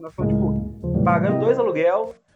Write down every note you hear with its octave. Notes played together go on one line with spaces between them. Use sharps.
C#2 F#2 A2 G#3 A#3
D#2 C#3 F3
A2 C3 E3 F#3 G3 A3
C3 A#3 E4 D#5 G5
C5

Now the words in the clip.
Nós estamos, tipo, pagando dois aluguel,